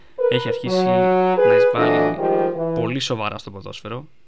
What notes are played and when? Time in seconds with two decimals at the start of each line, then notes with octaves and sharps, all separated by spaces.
0.19 A#4 B4
0.66 F#3
1.37 G#4 B4
1.76 F2 E3 F#3 D4 A4 D#5
2.16 D#3 F3 G3 G#3 G4
2.55 E3